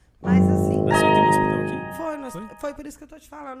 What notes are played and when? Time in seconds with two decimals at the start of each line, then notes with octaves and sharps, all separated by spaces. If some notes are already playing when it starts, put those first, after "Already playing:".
0.24 G#1 F#2 C3 F3
0.90 D#5 G#5 A#5